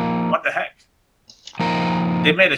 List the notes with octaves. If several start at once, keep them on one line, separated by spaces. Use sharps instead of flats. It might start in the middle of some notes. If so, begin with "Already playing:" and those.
Already playing: F3 A#3 D#4
F3 A#3 D#4 A#4 D#5